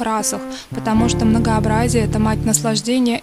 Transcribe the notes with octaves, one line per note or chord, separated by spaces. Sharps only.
C4
C3
D1 D3 F3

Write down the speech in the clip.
расах, потому что многообразие– это мать наслаждения,